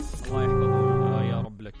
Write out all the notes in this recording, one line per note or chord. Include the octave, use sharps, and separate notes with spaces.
G#2 C3 F#3 G4